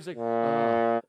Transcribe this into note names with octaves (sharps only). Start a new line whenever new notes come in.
A#2